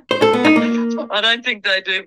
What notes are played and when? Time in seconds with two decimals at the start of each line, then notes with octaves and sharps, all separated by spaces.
0.11 C5
0.22 A4
0.33 B3
0.45 D#4
0.56 A#3